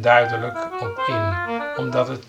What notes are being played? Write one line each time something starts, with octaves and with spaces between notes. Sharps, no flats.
G5
F5
E4
F#4
A#4
C5
E4
F4
A#3
D4
A#4
E4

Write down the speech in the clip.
duidelijk op in, omdat het